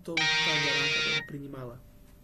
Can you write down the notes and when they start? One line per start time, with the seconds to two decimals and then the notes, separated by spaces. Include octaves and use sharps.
0.17 A#4 G5